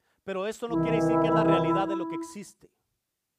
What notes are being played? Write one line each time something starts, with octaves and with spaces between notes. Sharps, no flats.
C2 D#3 E3 E4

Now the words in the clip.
pero eso no quiere decir que es la realidad de lo que existe.